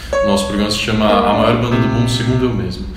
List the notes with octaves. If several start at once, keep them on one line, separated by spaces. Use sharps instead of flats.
C#5
A#3
D4
C3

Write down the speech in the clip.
O nosso programa se chama A Maior Banda do Mundo, segundo eu mesmo.